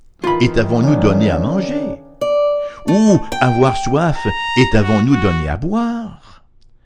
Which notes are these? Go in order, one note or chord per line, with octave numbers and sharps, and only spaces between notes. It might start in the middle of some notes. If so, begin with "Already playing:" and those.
D#3 E3 F4 B5
C#3 D4
D5
A3
G5
A#5
F#4
F#4